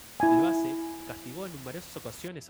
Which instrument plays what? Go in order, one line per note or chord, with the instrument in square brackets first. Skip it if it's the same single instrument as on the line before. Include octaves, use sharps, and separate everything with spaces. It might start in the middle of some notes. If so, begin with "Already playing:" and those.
[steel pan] E4 G#5